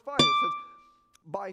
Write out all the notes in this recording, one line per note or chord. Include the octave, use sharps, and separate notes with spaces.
D6